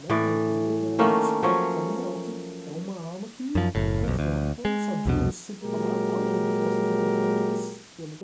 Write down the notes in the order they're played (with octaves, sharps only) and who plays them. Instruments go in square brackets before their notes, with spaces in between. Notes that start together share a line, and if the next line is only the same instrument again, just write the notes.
[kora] A2 E3 D5
D#3 A3 A#3 C#4
F3 F#3 C#4 C#5
[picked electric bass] F#2 F3
F#1 A2
B1 F2
D2
G#3
C2 F2 B2
[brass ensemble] A#2 F#3 G#3 G4 A#4